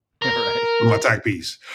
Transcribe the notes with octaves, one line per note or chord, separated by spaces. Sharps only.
A#4